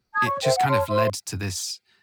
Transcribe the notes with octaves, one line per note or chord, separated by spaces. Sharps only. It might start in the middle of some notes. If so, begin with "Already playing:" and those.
A5 D#6 G#6
C#5 C#6
A#4 C5 E5 G5
F#5
C#5 A5 C6 F6
C5 E5 C6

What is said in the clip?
it just kind of led to this